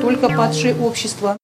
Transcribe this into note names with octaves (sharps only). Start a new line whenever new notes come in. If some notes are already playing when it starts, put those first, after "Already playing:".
Already playing: C4 D4
D#3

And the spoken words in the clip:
только падшее общество.